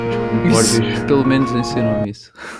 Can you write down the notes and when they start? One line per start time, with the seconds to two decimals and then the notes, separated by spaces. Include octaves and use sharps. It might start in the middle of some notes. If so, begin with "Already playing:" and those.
Already playing: A#2 A#4
0.11 G#3
0.33 A#2
0.56 G#2
0.80 G#3
1.02 G#2
1.25 F4 C#6
1.42 C#6
1.48 A#3
1.59 G#5
1.71 C#3
1.76 D#5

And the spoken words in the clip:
Acho que o Morbius pelo menos ensinou-me isso.